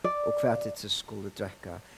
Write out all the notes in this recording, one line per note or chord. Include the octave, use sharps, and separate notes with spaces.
D5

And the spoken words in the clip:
og hva de skulle drekke.